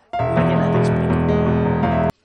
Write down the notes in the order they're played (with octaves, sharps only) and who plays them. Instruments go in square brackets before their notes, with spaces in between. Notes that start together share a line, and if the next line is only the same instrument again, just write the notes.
[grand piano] F5
E1 E5
E2
G#3
B2
E1
E2
G#3
B2
E1
E2 F5
E5